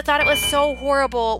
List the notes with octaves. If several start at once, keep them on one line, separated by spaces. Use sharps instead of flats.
D7
F#7
F#7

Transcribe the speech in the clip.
thought it was so horrible